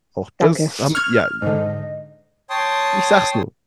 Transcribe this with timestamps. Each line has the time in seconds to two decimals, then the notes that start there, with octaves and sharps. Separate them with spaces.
0.95 C#6 F6 F#6 G#6
1.42 G#2 D3 D#5
2.50 C#5 G5 A5 C6 D#6